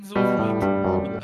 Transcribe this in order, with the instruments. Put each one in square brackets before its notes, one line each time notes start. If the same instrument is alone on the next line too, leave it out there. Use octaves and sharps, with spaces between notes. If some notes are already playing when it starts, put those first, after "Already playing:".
[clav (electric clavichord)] B2 [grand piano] G3
[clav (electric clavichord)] A2
[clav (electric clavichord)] G2 [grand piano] G3
[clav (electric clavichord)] F#2